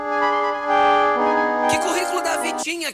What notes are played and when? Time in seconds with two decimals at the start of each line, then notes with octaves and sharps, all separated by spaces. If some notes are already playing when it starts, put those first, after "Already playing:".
Already playing: D4 G#4
0.11 G#5
0.22 B5
0.32 C6
0.42 B5
0.53 D4 G#4 G#5
0.69 G5
1.16 B3 D#4 G#4
1.26 G#5
1.37 G#5
1.62 G5
1.78 D4 F4 G#4
2.41 B3 D#4 G4 B5